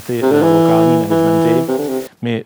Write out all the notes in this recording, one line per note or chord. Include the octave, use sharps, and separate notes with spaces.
C3
D3
E3
E3
C3
D3
C3